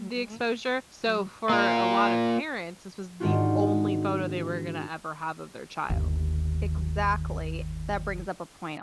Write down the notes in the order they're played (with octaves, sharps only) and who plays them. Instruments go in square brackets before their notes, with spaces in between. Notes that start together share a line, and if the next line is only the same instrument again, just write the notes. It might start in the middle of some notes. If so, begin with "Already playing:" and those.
[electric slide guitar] A#3 F4
[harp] G#2 D#3 C4 D4 F4 F#4
[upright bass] G1 D#2